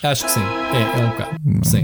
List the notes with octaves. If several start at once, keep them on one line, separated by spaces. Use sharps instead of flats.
C4 E4 F4 A#4 E5 G#5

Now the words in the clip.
Acho que sim. É, é um bocado. Não, sim.